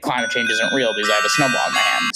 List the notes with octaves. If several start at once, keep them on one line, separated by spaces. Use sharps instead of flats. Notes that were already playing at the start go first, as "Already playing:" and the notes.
F#6
G6 D#7
D6 E6 A#6 B6 F7
G6 A#6 B6 D#7
C#6 G#6 C7 F7 F#7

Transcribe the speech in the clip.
climate change isn't real because i have a snowball in my hand.